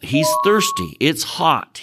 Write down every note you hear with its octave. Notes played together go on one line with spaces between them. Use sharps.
D#5
B5
C#6